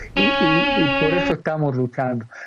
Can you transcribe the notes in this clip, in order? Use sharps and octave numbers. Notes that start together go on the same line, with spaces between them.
C#4